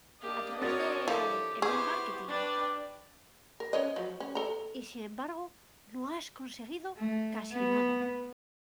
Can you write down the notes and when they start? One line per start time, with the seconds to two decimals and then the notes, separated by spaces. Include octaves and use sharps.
0.22 A#3 D4 G4 D#5
0.62 C4 F#4 A#4 C#5 A6
1.08 F3 E4 G4 A4
1.62 B3 E4 G4 G#4 C5 C#6
2.28 D4 B4 D5 G5
3.60 A#4
3.73 C#4 C#5 D#5
3.96 F3 F#3
4.20 C#4
4.35 A4 A#5
6.96 A3
7.53 B3